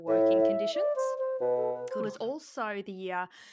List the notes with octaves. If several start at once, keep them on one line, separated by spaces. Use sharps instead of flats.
A2 E5
E5
D5
C5
C5
B2 B4
A4
B4
C5